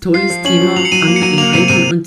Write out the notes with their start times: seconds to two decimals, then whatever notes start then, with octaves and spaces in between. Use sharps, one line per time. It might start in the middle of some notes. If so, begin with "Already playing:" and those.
0.14 F4 C7
0.30 F3
0.45 C#4 F#7
0.61 F3
0.76 F#3 F7
0.85 C#7
0.92 F#3 D#7
1.07 A#3
1.16 C#7
1.22 F#3 D#7
1.38 A#3 F7
1.53 C3 D#7
1.68 C3 D#7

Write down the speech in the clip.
tolles Thema anleiten und